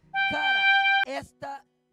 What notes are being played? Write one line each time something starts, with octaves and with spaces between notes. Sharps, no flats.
G5
G5